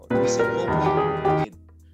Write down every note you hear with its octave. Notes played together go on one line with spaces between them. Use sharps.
A#2 G3 B4
A#4
E2 D#3 G3
G4
G#4
D#3 G4